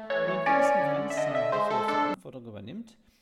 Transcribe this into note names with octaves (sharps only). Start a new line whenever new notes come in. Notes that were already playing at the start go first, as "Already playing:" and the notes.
Already playing: A3
E3 C#5
C#5
C#4 D5
D3
E5
D3 D#5
E5
G#3 C5
A4
D4 A4